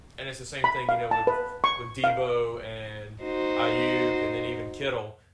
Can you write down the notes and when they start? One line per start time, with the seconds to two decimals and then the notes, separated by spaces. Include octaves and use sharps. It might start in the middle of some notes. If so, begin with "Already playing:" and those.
0.64 B5
0.89 F5
1.11 A5
1.27 B4
1.64 C#6
2.04 F5
3.22 D#4 F#4 C5